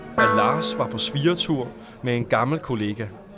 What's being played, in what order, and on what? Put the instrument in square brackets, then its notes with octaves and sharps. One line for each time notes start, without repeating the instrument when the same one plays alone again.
[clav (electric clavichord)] A3 B4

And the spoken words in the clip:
at Lars var på svigertur med en gammel kollega.